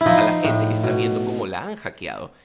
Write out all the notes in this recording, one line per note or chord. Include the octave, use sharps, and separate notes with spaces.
E4
F3 D#4
A2
B2